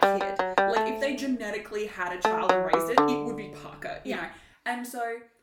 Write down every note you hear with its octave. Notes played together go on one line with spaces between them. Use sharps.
G3
G3
F#3
G3
A3
A3
F#3
E3
D3